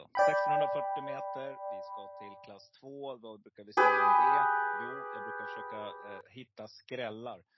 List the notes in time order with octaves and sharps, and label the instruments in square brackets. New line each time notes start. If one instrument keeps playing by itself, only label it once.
[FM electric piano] D5 G5 B5
[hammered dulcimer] G4 G#4 B4